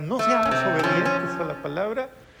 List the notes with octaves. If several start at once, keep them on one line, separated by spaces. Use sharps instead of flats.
A3
C#4
C3 C4
C4
F3 C#4
C#4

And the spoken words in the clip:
no seamos obedientes a la palabra